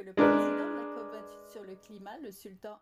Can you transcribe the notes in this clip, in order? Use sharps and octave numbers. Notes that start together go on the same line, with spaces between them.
G#3 D4 A#4 B4